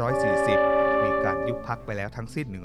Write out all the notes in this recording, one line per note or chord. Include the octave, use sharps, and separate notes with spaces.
C#4 G4 D5